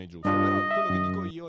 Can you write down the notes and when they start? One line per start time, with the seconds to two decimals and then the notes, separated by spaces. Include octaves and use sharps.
0.25 G2 D4 F4 D#5
0.71 E5
0.90 F#2